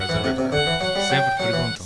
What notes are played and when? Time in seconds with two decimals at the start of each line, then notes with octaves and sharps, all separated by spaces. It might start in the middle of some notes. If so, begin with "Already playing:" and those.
Already playing: F#5
0.09 E3
0.24 C3
0.38 C3
0.52 D3 F#5
0.67 E3
0.81 F#3 F#5
0.96 G3
1.10 F#3 G5
1.39 F#3 F#5
1.53 E3